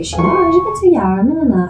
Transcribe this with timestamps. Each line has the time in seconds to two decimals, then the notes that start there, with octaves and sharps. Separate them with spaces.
0.13 G#5
0.18 C#6
0.24 C6
0.30 C#6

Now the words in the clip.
Je suis comme, ah, j'ai fait ça hier, non, non, non.